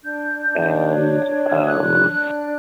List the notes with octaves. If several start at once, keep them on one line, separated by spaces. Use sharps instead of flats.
D4 G6
D4
C#5
D4
D4 F#6
D4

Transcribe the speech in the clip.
and um,